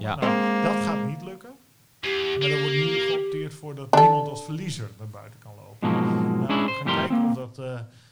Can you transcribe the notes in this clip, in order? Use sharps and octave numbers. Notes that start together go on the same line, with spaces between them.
G#3 A#3 C4 C5
E2 G4
A#3
D4 A4
G#2 B2 F3 F#3 G#3 A#3
G#3 C#4 D4 E4 G#4
C5
F2 A2 G3 G4 A#4 C6
A#3 C4